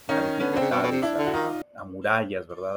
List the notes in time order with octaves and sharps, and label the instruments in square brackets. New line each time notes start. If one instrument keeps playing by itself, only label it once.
[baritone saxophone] D#3 [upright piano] C#4 D#4
[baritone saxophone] D3 [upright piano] B3 C#4
[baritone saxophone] D3
[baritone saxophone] C#3 [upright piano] C4 D4
[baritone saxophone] B2
B2
C3
[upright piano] D4 E4
[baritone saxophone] D3
[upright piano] F#4
[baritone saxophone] D#3 [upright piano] D#4 F4